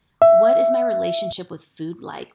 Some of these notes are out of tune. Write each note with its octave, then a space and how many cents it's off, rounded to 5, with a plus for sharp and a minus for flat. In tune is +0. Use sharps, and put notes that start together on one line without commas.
E5 +15